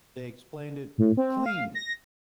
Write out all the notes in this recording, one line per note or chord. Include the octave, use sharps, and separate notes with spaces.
A2
C4
F5
A#6